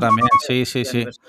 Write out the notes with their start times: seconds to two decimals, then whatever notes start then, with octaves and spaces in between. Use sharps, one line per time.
0.10 C#6
0.21 D6
0.31 C#6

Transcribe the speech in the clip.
también. Sí, sí, sí.